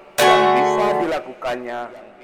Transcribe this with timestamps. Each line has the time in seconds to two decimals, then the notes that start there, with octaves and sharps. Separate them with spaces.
0.18 D3 A3 F#4 G#4